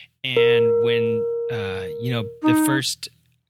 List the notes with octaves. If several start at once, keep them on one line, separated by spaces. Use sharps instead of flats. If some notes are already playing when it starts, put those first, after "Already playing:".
A#4
D#4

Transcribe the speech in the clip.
and when uh, you know the first